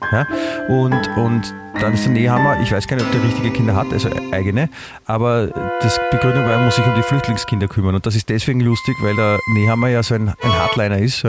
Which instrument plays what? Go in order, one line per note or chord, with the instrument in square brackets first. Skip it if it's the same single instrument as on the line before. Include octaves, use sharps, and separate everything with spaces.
[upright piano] C6 G6 G#6
D4 E4 C5
G2 A4 G5 B5 G#6
G#2 A#6 B6
G3 D5 A5 A6
[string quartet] D#2 G#2 B4 [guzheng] C3
[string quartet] F4
[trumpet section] F4 B4
[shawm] C6
[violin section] A4 E5 C#6 [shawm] B4